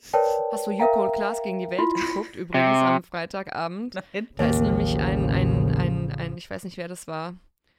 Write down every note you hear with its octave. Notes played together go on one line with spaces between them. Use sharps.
A#4 B4 C#5 D5 G5 A5
A#4 E5 F5 G5 A#5
E4 F4 B5 C6
C3
A1 D#2 C#3 F3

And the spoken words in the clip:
hast du Joko und Klaas gegen die Welt geguckt, übrigens am Freitagabend. Nein. Da ist nämlich ein, ein, ein, ein, ich weiß nicht, wer das war,